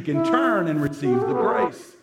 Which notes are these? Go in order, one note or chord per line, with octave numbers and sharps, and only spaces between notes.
E4
F#4
G4
A4
B3
A3
B3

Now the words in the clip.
can turn and receive the grace.